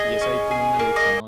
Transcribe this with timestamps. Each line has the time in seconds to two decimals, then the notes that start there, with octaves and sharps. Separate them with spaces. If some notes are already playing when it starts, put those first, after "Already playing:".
Already playing: G#4 D#5
0.21 C#4
0.51 G#4
0.79 A#3
0.96 D#5